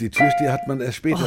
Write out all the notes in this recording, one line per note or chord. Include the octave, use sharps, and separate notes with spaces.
F5 B6 D7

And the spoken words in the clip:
die Türsteher hat man erst später Oh.